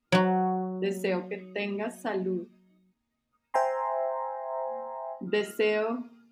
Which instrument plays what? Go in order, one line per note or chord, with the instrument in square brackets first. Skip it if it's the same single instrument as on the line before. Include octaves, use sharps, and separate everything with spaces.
[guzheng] F#3 F#4
[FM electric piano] C5 E5 G5 G#5 A#5 C6